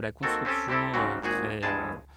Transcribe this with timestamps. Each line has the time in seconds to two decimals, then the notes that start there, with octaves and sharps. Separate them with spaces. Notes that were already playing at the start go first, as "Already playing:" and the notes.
0.23 D#3 A#3 C4 F#4 A4
0.45 C4 C#4 G4 A4
0.68 G3 C4 E4 G4 A4
0.94 G#2 C#3 F#3 G3 C4 F#4
1.22 G#1 A#2 F#4 G#4
1.63 E2 G2 G#3 G#4 A5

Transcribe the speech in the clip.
la construction très